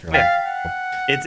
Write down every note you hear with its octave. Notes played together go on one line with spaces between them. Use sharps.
F5 G5 A6 B6
F#5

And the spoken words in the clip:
Carolina. It's